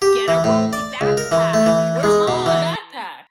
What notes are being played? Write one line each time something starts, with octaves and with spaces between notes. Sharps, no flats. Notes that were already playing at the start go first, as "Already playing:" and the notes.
G4
E3
A2
D5
C#2
A#4
E3
A3
E3
G#3
B2
E3